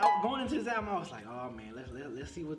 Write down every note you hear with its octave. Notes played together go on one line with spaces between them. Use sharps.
G#5 B5